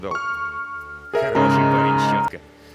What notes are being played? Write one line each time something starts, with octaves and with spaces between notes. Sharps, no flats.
C#6 F6
G#4 A#4 E5
G#2 C#3 G#3 A#4